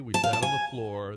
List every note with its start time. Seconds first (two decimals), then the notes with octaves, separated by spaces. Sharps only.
0.14 A5
0.24 F5
0.33 A5
0.42 G#5